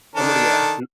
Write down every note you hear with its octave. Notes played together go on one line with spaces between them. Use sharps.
D#3 D4 A4